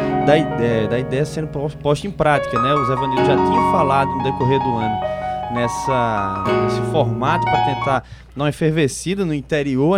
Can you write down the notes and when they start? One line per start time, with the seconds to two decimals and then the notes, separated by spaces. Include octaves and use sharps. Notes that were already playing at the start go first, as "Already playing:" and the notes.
Already playing: D#2 C#3 G#3 D#4 F#4 D#5
0.10 F#5
0.21 F#5
0.30 D#5
0.51 A#4
0.71 C#5
2.35 C#5
2.56 D#6
2.76 C#6
2.97 A#5
3.17 F#2 C#3 G#3 D#4 F#4 G#5
3.37 A#5
3.54 A#5
3.58 C#6
3.78 C#6
3.99 A#5
4.20 G#5
4.40 A#5
4.61 G#5
4.81 F#5
5.02 D#5
5.22 F#5
5.43 G#5
5.56 C#6
5.63 A#5
5.85 A#5
5.90 C#6
6.17 D#6
6.36 D#6
6.45 A#2 G#3 F#4 C#6
7.27 A#5
7.47 F#5
7.54 G#5
7.82 C#6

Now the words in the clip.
da, é, da ideia sendo posta em prática, né? O Zé Vanildo já tinha falado no decorrer do ano nessa nesse formato para tentar não efervescida no interior.